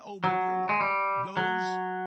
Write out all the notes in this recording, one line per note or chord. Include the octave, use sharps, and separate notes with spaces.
F#3
G#3
G3
F#3